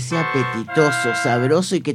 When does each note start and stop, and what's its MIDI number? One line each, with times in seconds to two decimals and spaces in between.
0.11 0.57 59
0.11 0.57 66
0.11 0.57 69
0.11 0.57 72
0.11 0.57 85
0.69 1.58 64
0.69 1.58 72
0.69 1.58 77